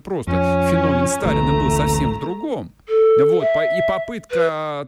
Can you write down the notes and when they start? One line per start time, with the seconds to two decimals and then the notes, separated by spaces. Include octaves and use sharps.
0.27 F2 C#4
1.23 D1 A1 D2 A3 A#5
2.88 A4
3.40 E5
4.30 B4